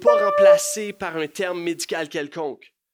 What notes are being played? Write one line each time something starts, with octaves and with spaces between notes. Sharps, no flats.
D5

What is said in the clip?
pas remplacer par un terme médical quelconque.